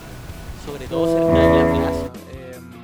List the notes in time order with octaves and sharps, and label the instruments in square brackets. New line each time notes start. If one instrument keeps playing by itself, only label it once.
[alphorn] E3
[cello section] E2 C#3